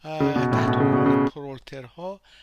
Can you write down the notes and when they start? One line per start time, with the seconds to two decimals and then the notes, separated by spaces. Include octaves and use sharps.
0.20 C#3
0.36 B2
0.52 A2
0.67 B2
0.80 C#3
0.93 B2
1.06 C#3